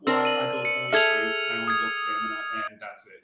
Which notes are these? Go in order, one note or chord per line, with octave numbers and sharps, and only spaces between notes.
C4 D4 A#4 E6
D#7 F#7
C#7
G#4 A4 E5 F6 G#6 F7
D#6 G#6